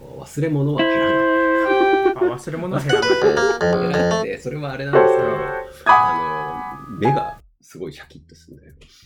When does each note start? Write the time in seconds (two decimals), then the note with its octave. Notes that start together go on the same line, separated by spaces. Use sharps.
0.79 E4 C5
1.65 G4 G5
2.90 F#5
3.03 B4
3.22 D2
3.37 A#3
3.61 F2
3.73 A#1
3.94 F2
4.11 A3
4.93 F#4 G4 A4 C5 C#5
5.86 F#5 G#5 B5 D6 D#6 G#6
7.05 G#5